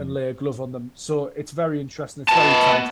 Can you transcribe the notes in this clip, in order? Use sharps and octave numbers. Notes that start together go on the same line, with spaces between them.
B3 A5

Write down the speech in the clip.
and lay a glove on them. So it's very interesting. It's very tight.